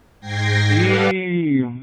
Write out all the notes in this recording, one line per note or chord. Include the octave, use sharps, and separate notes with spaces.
G#2 G5 G#6 A#6 C7
G4 A4 B4 D5 F5 F#5